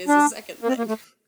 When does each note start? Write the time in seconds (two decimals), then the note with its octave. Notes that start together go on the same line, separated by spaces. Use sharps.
0.08 D4
0.62 A#3
0.68 C4
0.78 A#3
0.88 A3